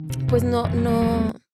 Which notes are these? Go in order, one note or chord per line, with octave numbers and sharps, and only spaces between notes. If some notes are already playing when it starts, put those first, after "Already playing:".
Already playing: D#3
C3
F#2
F#2 E3
D#3 F#3
E3 G3
E2 F#3 A3
G3 B3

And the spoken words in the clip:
pues no, no,